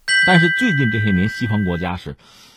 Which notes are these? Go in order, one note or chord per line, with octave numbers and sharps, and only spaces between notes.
G6 B6 F#7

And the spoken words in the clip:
但是最近这些年，西方国家是。